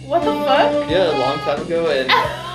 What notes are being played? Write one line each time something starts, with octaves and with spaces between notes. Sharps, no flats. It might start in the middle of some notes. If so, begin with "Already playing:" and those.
D4
G#4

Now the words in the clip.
What the fuck? Yeah, a long time ago, and